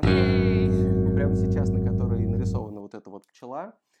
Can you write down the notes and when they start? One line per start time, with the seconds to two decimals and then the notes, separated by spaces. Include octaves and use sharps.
0.03 G#1 F#2